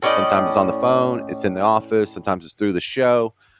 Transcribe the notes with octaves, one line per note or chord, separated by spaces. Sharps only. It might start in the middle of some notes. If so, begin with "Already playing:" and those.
A2 C#4 D5 D#5